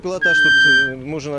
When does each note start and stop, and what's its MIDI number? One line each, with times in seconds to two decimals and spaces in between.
0.24 0.89 91